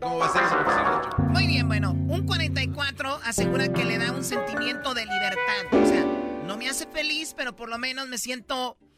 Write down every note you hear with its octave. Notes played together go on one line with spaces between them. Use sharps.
B3
C#4 E4 F#4 G4 C#5
F3 G3 G#3 C4
D#2 D3 F#4 B4 F5
C#2 G#2 F3 F#3 G#4 D5
D#2 E3 A#3 F#4 C#5 G#5
F#2 D3 A#3 C4
C3 F3 G3
E2
G#4 C#5
D4 F#6
F#5
B4
A3 B3 C#4 D4 F4 G4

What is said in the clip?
¿Cómo va a ser eso posible, Choco? Muy bien, bueno, un 44 asegura que le da un sentimiento de libertad. O sea, no me hace feliz, pero por lo menos me siento,